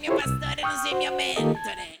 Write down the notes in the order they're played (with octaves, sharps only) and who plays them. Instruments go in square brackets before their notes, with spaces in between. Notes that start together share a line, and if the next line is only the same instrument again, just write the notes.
[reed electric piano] E4 F4 G4 A4 C5 C#5
C2 E6
G5 C#6 D#6 F6 G6
F#4 C5 F#5
D#3 A#3 F4 G4 A4 D#5
A5 G#6